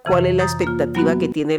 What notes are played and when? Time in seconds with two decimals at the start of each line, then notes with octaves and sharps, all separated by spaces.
0.06 F2 C3 E3
0.39 A#5 D#6 G6 A6
0.63 A#3 F4
0.95 F#3 A#3 B3 F#4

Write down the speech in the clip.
¿Cuál es la expectativa que tiene